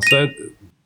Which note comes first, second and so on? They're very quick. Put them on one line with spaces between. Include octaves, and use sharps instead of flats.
A#6 D#7 F7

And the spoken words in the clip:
Så,